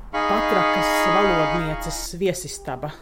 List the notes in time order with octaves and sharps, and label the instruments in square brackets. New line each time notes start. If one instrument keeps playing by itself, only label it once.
[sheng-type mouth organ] D#4 G#4 F5 B5 C#6